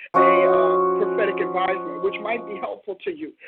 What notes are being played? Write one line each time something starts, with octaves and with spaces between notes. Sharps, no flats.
F3 C#4 F#4 D#5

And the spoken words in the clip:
a uh, prophetic advisement, which might be helpful to you.